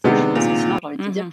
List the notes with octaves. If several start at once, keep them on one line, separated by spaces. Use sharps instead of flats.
C3 D#3 G#3 B3 D4
A#2